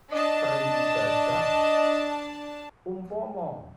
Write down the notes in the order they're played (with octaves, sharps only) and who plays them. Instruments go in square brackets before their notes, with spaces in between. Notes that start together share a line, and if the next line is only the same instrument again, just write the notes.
[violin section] D4 A5 [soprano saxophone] D#5